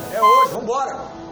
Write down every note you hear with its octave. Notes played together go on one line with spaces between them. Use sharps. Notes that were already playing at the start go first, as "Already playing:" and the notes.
C6